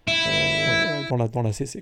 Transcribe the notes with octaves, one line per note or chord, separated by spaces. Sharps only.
E4